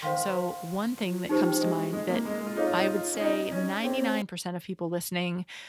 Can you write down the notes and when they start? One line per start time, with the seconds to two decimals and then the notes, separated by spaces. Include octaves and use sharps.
0.02 D#3 C5 F5 C6
0.97 F3
1.29 F3 D#4 G4 C5
1.45 G3
1.61 G#3
1.93 G#3
2.08 A#3
2.25 G#3
2.46 F4
2.57 D#4 G#4 C#5 F5
2.67 F4
2.78 D#4
2.88 F4
3.14 C#4
3.20 D#4
3.52 C#4
3.84 C4 G#4 C#5 G5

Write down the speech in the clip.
So, one thing that comes to mind that I would say 99% of people listening